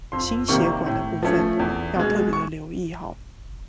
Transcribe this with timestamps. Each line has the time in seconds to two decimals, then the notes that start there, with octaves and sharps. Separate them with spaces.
0.12 F2 C6
0.48 C3 D#3 G3 A#3 C#6
0.86 A2
1.23 F3 A3 C#4
1.59 E2
1.96 B2 G#3
2.33 C#6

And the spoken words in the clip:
心血管的部分要特别的留意哈。